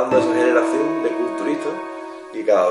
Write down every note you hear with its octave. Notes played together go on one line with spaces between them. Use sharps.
D#4 E4 F#4 A4 C#5 D5 A5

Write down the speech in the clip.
dando esa generación de culturistas y cada